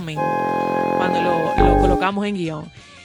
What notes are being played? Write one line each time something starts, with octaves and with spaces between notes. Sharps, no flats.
F1 C5 G#5
G1 D4 G#4 G5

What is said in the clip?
mismo cuando lo, lo colocamos en guion.